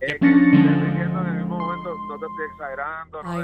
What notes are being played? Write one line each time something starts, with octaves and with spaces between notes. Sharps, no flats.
F3 C#4 D4 A6 A#6 C#7
D3 F3 G#3
C6